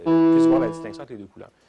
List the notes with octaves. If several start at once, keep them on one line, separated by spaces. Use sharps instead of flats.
E3